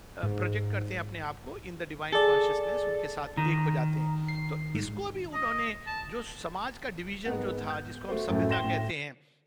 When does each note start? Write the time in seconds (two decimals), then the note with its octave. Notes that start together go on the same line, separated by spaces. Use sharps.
0.23 G#2
2.12 G#4 A4 D5
3.37 D#3 A#5
4.28 C7
4.75 G#2
5.34 D#5
5.87 A5
7.25 G#2 B3 F#5
7.70 G6
8.08 A3 F#4 C5
8.29 F#2 A2 F#3 A3
8.49 G5 C6 A#6 E7 G7
8.64 A2 G5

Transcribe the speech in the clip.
प्रोजेक्ट करते हैं अपने आप को इन द डिवाइन कॉन्शियसनेस उनके साथ एक हो जाते हैं। तो इसको भी उन्होंने, जो समाज का डिवीज़न जो था, जिसको हम सभ्यता कहते हैं